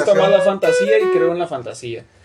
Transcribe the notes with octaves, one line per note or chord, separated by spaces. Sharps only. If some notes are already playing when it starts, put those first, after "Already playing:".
C#5
B4
C#5
F#4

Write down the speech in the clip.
gusta más la fantasía y creo en la fantasía.